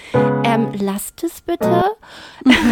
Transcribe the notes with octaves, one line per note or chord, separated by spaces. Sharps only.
C#3 G#3 B3 B4
B2 F#3 A3 D#5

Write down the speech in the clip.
ähm, lasst es bitte.